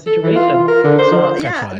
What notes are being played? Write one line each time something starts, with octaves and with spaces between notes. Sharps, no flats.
A4
E3
F4
F4
A#4
D3
C5
F3
C5